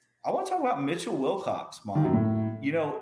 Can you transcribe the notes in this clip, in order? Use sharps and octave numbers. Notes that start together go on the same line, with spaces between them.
D#3
F#2
A2